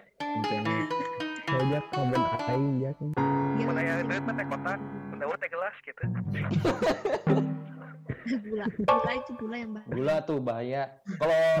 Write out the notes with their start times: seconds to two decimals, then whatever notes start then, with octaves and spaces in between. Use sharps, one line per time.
0.20 D4
0.44 G#4
0.65 E3
0.90 B4
1.20 D#4
1.47 E3
1.59 G#4
1.93 F#4
2.15 E4
2.39 D4
3.17 G1 C#3 A#5
6.03 A#2 F3 F#3
6.25 G#2 D3 G3
7.27 D#3 G3 C4
8.88 C5 D5 G#5 A5 C#6 D6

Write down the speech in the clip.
Kencengnya. Sejak kabon aing ya kan. Yang Mana itu teh kotak, bunda teh gelas gitu. gula, gula itu gula yang bahaya. Gula tuh bahaya. Kalau